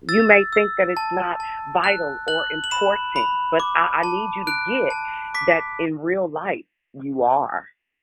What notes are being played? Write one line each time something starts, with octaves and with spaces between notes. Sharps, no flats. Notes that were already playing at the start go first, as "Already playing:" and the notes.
E6 A6
E6
A5
A5
F#6
F#6 F#7
F#7
B5 E7
B5
D6
A5
F#6 D7
A5
D6 B6